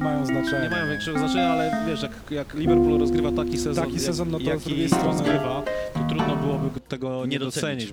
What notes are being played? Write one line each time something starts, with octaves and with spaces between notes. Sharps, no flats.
C4
E4
G6
G#6
C4
F5
A3
D2 B3 F4
F3 G3 C4 D#4 F4 F#4
D4 G4 G#4 B4 E5 F5
C5 D#5
D#2
D#2 A#2 G3 A3 F#4 A5